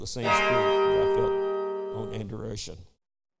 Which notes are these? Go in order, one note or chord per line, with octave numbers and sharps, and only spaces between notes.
G3 G#3 A#3